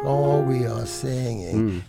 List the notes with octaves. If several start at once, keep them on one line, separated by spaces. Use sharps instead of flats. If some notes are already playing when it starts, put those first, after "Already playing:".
Already playing: G#4
F4
F4
G4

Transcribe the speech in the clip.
Oh, we are singing.